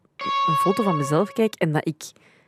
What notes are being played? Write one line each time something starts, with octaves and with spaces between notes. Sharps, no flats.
C#5